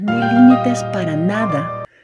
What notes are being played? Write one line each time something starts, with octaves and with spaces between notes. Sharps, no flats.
A#2 G3 F5 F6
G5 G6
F5 F6
D#5 D#6
D6
C6
D5 D6